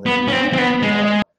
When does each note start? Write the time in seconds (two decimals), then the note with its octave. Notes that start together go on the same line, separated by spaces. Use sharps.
0.06 B3
0.28 C#4
0.32 C4
0.53 C4
0.58 B3
0.83 G#3